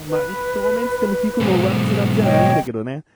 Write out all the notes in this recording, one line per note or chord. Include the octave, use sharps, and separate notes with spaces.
B4
B1 G#2
C#5 D#5 G5